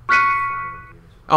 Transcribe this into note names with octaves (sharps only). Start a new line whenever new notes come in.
C#6 F6 F#6 B6 C#7 D#7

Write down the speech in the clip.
Five years ago.